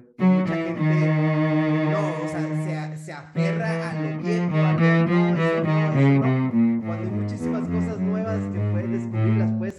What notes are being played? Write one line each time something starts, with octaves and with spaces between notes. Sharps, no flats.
F#3
E3
D#3
E3
E3
D#3
F3
D#3
E3
F3
E3
D#3
C#3
C3
A#2
A2
G#2
E2
F2
F#2
G2
G#2
A#2
A2